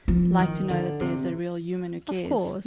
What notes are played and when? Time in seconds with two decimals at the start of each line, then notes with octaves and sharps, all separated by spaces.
0.08 F3
0.39 D#3
0.70 D3
1.01 C3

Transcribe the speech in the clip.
like to know that there's a real human who cares, course.